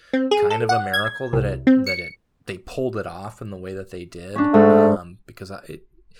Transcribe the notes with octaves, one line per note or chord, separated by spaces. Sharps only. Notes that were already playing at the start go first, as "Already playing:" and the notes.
C4
G#4
A4
F#5
G#6
C2
C4
C#7
C#4 D4
G#2 A3